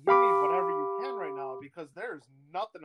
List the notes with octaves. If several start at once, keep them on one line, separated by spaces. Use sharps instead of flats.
G4 F5 B5 D6